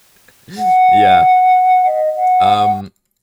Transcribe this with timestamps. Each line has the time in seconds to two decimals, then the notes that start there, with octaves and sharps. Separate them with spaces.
0.57 F#5
1.85 D#5
2.16 F#5